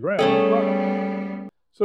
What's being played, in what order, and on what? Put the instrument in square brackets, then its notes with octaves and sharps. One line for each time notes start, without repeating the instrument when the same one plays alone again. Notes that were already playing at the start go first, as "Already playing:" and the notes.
[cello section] G3 B3 [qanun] A3 C#4 G#4 [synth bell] A4 G5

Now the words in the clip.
ground was dry. So